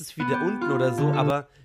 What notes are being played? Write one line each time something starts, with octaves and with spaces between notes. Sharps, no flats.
B3
G4
F4
D3
A4